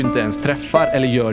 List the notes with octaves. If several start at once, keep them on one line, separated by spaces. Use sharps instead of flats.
D4
E5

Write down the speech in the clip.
inte ens träffar eller gör